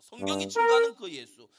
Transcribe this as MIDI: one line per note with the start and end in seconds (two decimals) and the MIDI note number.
0.20 0.44 43
0.55 0.85 70